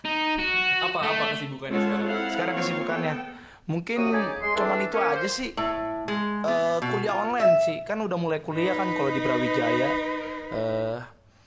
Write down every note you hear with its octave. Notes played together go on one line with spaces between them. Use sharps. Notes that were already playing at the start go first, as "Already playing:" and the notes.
D#4
F#4
A3
G#3 C#4 F4 A4 C#5 F#5
C4 E4 A4 F5 F#5
A#3 C4 F4 C#5 F5
B3 A4 G5
F#2 C3 F#4 D#6
C#3 C#4 D#4 G4 D5 G#5
G#3 C6
E3 A3 C4 D4
A#3 C#4
C5
A2
G#3
B3
B2
F4
E5
D#4 B4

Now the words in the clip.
Apa apa kesibukannya sekarang? Sekarang kesibukannya mungkin cuman itu aja sih. Eh, kuliah online sih kan udah mulai kuliah kan kalau di Brawijaya. Eh,